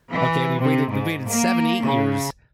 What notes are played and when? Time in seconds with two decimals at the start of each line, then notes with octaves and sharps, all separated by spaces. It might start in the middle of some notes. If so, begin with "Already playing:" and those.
0.10 E3
0.59 C3
0.90 G#2
1.28 A#3
1.83 C#3